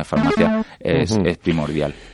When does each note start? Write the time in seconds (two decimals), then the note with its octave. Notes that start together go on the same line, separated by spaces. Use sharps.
0.16 A3
0.23 C#4
0.30 G#4
0.37 A3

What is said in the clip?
de farmacia es primordial.